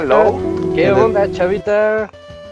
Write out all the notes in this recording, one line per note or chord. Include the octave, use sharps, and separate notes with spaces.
F#2 F#4
E4
E3
F#4
F#2
E3